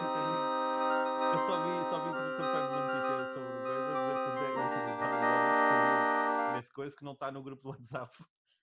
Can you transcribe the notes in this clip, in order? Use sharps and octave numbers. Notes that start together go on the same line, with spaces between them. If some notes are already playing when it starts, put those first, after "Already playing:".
Already playing: C4 D#4 G4 D#6
D#6
F6
D#6
D#6
C6
D#6
C4 G4 F6
D#6
D#6
F6
D#6
F6
D#6
D6
D#6
C6
A#3 D4 G4 A#5
A#5
D6
D#5
F5
D#5
F5